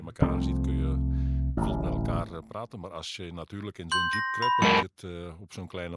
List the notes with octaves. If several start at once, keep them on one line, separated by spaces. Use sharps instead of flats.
C2 F3 A3 C4
D1 A1
C6 G6
A#6
B5
F#2 G#3 A#4 C#7